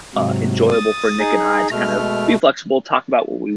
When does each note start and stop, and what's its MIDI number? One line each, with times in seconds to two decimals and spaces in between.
0.15 0.71 44
0.15 0.71 48
0.15 0.71 54
0.71 1.33 87
0.71 1.33 93
1.19 1.68 63
1.19 1.68 68
1.71 2.36 47
1.71 2.26 56
1.71 2.36 57
1.71 2.26 89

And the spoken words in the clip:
uh, enjoyable for Nick and I to kind of be flexible, talk about what we